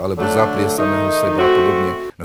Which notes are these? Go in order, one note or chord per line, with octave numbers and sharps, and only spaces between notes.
D3 F#3 A3 D4
D#3 A3 D#4
A3 C4 F#4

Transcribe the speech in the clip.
alebo zaprie samého seba a podobne, no